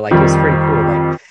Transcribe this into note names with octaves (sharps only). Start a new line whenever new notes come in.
F2 D#3 G3